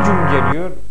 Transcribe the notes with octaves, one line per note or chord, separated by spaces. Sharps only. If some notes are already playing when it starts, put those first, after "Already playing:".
Already playing: F#2 C#3 F3